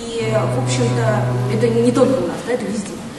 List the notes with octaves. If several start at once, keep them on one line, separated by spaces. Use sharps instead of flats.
B2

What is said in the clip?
в общем-то, это не только у нас, да, это везде.